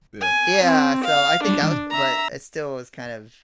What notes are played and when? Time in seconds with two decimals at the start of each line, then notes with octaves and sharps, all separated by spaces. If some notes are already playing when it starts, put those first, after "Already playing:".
0.22 G#5
0.64 C4
1.05 F5
1.44 D4
1.91 E5 A#5